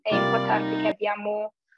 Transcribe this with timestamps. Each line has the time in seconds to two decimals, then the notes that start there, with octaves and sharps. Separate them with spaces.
0.11 C3 G3 A#3 F4 D5
0.53 D#4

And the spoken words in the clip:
È importante che abbiamo